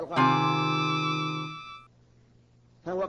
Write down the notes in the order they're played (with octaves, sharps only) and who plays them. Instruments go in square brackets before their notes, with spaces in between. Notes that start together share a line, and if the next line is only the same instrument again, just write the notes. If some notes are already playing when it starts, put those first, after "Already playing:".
[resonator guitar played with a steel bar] C3 F4 G#5 [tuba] D#3 [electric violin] D6 E6